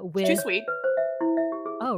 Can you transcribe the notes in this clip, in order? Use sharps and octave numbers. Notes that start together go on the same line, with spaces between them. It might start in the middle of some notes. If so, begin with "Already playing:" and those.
E5
C#5
B4
C5
E5
E4
E5
G4
G#4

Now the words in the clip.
with It's too sweet. Oh,